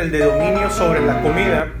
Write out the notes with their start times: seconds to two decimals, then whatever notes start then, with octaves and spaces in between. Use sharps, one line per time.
0.21 D#5
0.40 G#3
0.55 E6
0.77 A3
0.96 B2
1.12 F5
1.26 A#2
1.45 A3